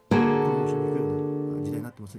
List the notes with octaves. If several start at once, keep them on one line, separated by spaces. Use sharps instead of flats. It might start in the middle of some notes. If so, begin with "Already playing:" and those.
D3 A#3 F#4 G#4 A4